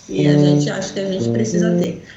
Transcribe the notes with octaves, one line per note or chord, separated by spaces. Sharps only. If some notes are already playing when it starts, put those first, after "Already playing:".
D3
A#2
F3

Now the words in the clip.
E a gente acha que a gente precisa ter.